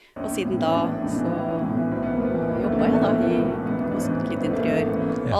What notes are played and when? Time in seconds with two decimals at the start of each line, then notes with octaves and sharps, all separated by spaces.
0.16 A#1 C#4
0.31 A#1
0.45 A2
0.60 E3 D4
0.68 C#4
0.75 A#1 D4
0.89 A#1
0.99 D4
1.04 A2 D#4
1.15 E4
1.19 E3
1.25 F4
1.33 A#1 E4
1.48 A#1 C#4
1.62 A2
1.77 E3
1.92 B1 C4
2.03 B3
2.06 B1
2.13 A#3
2.20 A2 B3 C4
2.35 E3 C4
2.49 B1 A#3
2.63 B1 A3
2.72 A#3
2.79 A2 A3
2.91 E3 C#4
3.01 C4
3.07 B1 B3
3.23 B1 A#3
3.37 A2
3.52 E3
3.65 A1 B3
3.80 A1 D#4
3.91 G#2 D4
4.01 C#4
4.09 E3 C4
4.24 A1 B3
4.33 C#4
4.38 A1 C4
4.46 A3
4.53 G#2 A#3
4.64 A3
4.67 E3
4.75 A#3
4.82 A1 B3
4.96 A1 C#4